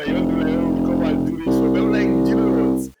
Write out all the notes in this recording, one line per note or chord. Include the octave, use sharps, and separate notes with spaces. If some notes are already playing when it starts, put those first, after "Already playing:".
F1
C2